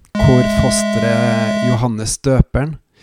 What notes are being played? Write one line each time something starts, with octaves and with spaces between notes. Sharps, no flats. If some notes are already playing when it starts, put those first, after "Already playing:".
G#3 E5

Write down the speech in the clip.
hvor fosteret Johannes døperen